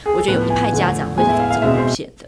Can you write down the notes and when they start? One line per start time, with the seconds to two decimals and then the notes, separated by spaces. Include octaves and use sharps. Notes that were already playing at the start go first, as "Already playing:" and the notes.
0.06 G#4
0.17 A4
0.28 A2 F3 B3 B4
0.50 G#5
0.73 E2 D3 F3 A3
1.18 A2 E3 G#3 B3 G#5
1.29 E5
1.40 F5
1.51 F5
1.62 B2 G#3 C4 E5
1.78 C5